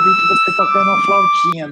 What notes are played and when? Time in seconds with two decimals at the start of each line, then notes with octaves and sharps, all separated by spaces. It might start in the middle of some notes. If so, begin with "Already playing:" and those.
Already playing: E6
0.61 D6